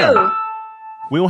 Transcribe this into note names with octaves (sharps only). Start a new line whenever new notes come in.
A5 E6